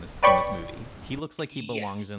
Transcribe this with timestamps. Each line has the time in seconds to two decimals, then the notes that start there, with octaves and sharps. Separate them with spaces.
0.23 B4 C#5 D5 G5 B5 C#6